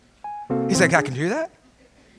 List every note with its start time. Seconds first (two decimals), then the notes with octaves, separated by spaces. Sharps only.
0.24 G#5
0.50 C3 A#3 C4 F#4 A4 F5
0.75 A#2 E3 C4
0.96 D4 G#4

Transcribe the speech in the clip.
He's like, I can do that?